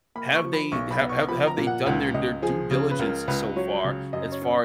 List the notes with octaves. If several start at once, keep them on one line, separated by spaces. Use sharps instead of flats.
A#3 B5
C#6
F3
B5
B1 C#6
B5
B3
C#6
F3 B5
A#5
A#2
F#5
C#2 F#5
C#2 D#5
F3 G#4
C#3
B4
C#2 A#4
C#2 B4
F#3 C#5
C#3
F#2 D#5
C#5
C#4